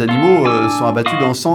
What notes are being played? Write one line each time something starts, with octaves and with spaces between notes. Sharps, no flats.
F4 A4
D4 G#5 D6 E6
F4 F#4 D#5 F5 D#6